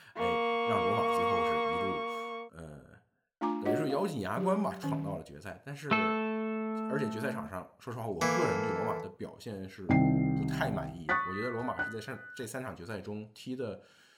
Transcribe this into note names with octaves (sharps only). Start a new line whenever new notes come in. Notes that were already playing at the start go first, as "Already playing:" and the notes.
A#3 C#6
A3 D4 F4 G#5 A#5 D6
D4 F4 F#4 C#5 D#5 F#5
G#4 F5
F#3 G4
D#3 C#4
A3 A4
E3 A#3 A4
C2 D#3 C4 G5 C7
C#6 D#6 F#6 A6 B6
F#6